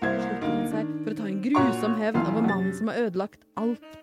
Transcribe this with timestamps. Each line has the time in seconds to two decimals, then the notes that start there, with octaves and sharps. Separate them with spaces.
0.02 C2 A#3 E4 C5 G#6
0.41 D2 A#3 D#4
0.71 D#3 D4
1.55 A#2 F#4 C#5 A#5 C#6
2.14 D#1 B1 E3 F4 F5 C6
2.44 F#2 C3 A6